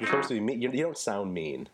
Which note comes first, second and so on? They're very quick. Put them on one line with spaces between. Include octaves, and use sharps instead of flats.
C4 D#4 F#3 C#3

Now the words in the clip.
You're supposed to be mean. You, you don't sound mean.